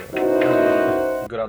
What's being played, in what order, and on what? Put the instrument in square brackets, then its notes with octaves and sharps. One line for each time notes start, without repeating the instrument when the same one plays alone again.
[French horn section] F#2 B2 D#4 E4 F#4 C5